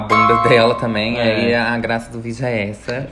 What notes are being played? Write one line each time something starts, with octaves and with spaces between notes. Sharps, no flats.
F5 C6 C#6 E6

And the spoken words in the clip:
bunda dela também. É. Aí a graça do vídeo é essa.